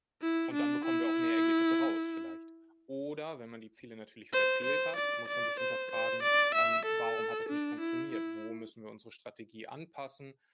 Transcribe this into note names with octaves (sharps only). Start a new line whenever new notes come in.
E4
D4
E4
C5
C5
D5
D5
C5
C5
D5
E5
A4
D4
E4
E4